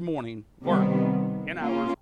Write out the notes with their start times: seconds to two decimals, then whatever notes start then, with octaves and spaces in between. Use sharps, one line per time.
0.64 C3 D#3 G3 B3
1.58 A#3 C#4 F4